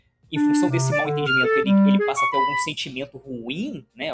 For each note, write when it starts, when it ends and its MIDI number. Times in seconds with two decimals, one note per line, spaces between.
0.34 0.67 62
0.69 0.91 48
0.91 1.01 74
1.04 1.24 50
1.26 1.41 89
1.43 1.59 69
1.65 1.97 55
1.99 2.10 68
2.17 2.27 85
2.33 2.61 83